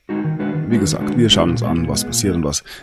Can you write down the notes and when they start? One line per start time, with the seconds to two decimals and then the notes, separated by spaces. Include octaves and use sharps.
0.09 G#3 D#4 F#4
0.24 D#3
0.39 G#3 D4 F#4 B4
0.54 D#3
0.70 G#3 D4 F#4 B4
0.85 D#3
1.00 G#3 D4 F#4 B4
1.16 D#3
1.31 G#3 D4 F#4 B4
1.47 A#2
1.62 G#3 B3
1.78 A#2
1.92 G#3 B3
2.08 A#2
2.23 G#3 B3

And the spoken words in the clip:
Wie gesagt, wir schauen uns an, was passiert und was